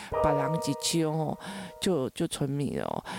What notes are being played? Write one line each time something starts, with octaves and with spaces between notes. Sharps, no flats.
A#4 B4 D#5 A#5 D6 D#6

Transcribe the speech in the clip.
把狼给揪哦，就就沉迷了哦。